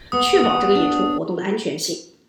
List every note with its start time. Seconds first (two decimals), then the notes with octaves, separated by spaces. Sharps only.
0.12 B3 D#6
0.44 B3
0.75 D4